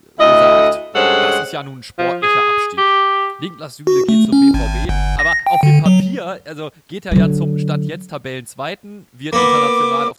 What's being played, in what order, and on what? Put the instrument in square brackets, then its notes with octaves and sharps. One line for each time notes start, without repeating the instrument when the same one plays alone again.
[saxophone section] D2 A3 E4 D#5
G2 G#3 C#4 A4 C5 F#5
[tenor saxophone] F3
G#4
G4
[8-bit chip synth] F#4
A3
C#4
G#1
G1
A#6
G5
D3
F#3
[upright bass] D3 F#3
[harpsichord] A#3 B3 [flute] D6